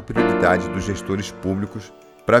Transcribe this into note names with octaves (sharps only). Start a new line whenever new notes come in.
F#3 A#3 D4 E4 F4